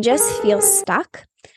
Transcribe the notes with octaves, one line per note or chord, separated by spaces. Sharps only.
G#4
A#4
B4
A4
A4
G#4
G4